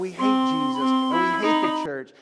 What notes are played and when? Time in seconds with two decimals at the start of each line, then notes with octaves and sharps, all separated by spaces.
0.18 C4 C6
0.74 B5
0.80 C4 C6
1.12 E4 B5
1.43 D#4